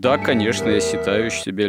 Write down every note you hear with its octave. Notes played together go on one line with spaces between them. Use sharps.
G2 A3 D4 A4 E5 G#5 A5
G3 C#7
E2 G3 B3 A#4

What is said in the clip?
да, конечно, я считаю себя